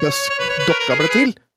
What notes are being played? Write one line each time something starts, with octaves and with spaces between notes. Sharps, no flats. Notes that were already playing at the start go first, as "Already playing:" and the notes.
Already playing: C#5
C#5
B4
C#5
B4
A#4
A#4
G#4
B4
G#4